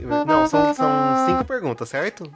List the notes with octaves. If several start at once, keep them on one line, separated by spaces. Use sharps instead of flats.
D4
D#4
D4
C4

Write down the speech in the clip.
Não, são, são cinco perguntas, certo?